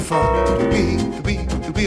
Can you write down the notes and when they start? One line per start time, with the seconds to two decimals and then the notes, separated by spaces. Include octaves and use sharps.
0.12 A#4 B4 E5 A#5 C#6
0.34 F4 A#4 C#5
0.59 A3 C4 E4 F4 G4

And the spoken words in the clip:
fa be,